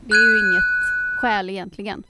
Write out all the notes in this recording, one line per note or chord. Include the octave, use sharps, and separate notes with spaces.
F#6 G#6 D#7